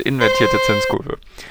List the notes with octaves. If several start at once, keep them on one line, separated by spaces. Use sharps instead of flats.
C5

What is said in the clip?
invertierte Zinskurve.